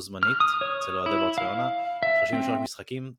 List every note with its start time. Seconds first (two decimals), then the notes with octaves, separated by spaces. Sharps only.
0.23 F6
0.40 D#6
0.61 C#5
1.06 E4
1.38 F5
2.03 E5
2.33 C4